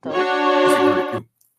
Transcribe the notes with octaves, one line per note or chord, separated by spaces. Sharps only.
D4 F#4 C#5